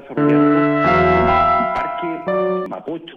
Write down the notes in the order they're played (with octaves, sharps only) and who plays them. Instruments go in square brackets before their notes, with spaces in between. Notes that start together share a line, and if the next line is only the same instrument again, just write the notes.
[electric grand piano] D3 [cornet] E5
[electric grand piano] E2 F#3 F5
F5 G5 B5
F#3 D5